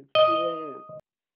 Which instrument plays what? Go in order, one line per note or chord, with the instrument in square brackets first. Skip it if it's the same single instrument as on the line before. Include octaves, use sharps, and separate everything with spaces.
[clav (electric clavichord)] D#5